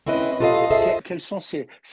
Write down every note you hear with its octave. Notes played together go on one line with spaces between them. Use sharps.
C4 C#4 E4 B4 D#5
F4 G4 A4 C#5 D#5 F5
G#4 A4 C5 D#5 E5